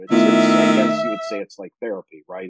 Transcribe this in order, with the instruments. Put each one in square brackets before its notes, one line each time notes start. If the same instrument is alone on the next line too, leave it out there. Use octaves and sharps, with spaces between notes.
[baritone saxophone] D#3 [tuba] A3 [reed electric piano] B3 E4 F4 [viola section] E5